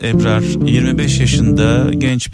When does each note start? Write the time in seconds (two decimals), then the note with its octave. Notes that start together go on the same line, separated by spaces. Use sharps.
0.13 D2 F3
0.43 D2
0.61 D3
0.73 C2 E3
1.03 C2
1.32 F2 D3
1.47 D3
1.62 F2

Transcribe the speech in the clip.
Ebrar 25 yaşında genç